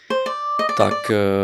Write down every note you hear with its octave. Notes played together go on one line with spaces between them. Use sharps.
C5
D5
D#5
D5
D5
D5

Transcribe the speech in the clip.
tak